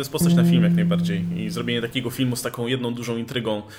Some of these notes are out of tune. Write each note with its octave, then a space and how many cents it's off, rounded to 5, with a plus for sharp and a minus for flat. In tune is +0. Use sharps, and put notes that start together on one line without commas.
F3 -30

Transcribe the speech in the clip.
jest postać na film jak najbardziej i zrobienie takiego filmu z taką jedną dużą intrygą,